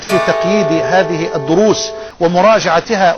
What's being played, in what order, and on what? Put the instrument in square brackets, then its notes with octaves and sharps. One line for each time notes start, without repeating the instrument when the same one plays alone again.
[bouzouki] G#3 A3 B3 G4